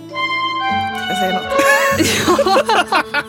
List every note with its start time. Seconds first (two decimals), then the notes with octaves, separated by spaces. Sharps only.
0.17 C6
0.60 G5
0.93 F#5
1.48 C#5